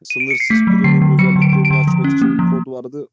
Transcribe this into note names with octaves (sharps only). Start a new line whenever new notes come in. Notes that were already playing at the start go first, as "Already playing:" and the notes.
D#7
D7
C#7
C7
A3 B6
F#3
D3 C7
D3
F#3 C#7
D3
D7
D3
D7
D3
F3
C#4
A#3
F3